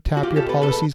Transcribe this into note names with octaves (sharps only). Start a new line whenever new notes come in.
F#4
C2 F4 G4
G4 A4
B2
A4 B4
D#2 A4 B4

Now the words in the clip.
tap your policy's